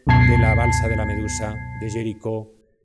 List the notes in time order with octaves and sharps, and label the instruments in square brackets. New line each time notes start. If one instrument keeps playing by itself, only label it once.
[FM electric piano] C#2 F#2 B2 A5 G#6 C7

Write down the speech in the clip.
de la balsa de la Medusa de Jericho,